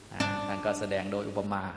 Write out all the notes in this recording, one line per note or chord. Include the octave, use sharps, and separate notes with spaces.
D4